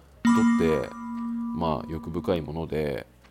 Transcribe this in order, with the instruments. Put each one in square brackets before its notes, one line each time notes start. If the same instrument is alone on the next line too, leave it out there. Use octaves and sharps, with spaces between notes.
[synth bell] A#3 B5 D6